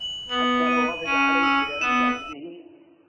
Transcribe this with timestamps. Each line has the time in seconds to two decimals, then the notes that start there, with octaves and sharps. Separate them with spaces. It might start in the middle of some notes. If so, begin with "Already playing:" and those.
Already playing: F#7
0.29 B3 F#7
0.67 D#7
1.06 C#4 D#7
1.43 E6
1.81 B3 E7